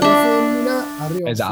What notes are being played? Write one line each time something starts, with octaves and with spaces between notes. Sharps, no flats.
D4 E5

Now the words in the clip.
figlia femmina, arriva esatto.